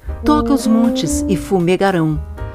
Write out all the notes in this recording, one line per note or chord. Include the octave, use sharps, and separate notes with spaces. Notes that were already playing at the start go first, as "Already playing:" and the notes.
A#3
C4
D4